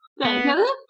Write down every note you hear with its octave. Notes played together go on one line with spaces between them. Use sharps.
B3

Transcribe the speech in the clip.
对。可是